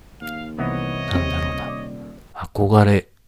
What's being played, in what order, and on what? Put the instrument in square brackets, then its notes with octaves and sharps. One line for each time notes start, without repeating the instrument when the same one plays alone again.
[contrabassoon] D#2 [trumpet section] F5
[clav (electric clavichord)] C2 E3 B3 [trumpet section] C#5 D#5
[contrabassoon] D#1 [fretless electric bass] C3 C4
[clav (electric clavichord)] D5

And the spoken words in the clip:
う、なんだろうな。憧れ